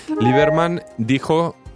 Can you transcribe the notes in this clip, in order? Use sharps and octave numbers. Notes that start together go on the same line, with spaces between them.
D#4
G#4
G#5
D#5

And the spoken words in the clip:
Lieberman dijo,